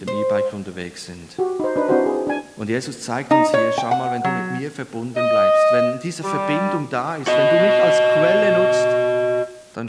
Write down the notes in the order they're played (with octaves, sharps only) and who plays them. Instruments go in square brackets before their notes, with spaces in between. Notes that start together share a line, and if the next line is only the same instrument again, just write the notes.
[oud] C5
[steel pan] F#4 G4
D#4 C5
D4 D#4 B4
C4 D4 E4 F#4 G4 C5
G#4
D4 G#5
[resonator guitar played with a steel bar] D#4
C#5
G5
F#5
F#3
[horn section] D#5
G3
[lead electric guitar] F#4 D#5